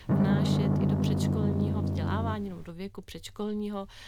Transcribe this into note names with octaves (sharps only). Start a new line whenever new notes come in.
F#2 D3 G3 G#3